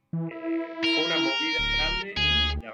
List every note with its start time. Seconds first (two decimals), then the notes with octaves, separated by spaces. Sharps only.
0.13 E3
0.31 E4
0.84 A#4
1.59 D1
2.17 D2 G#4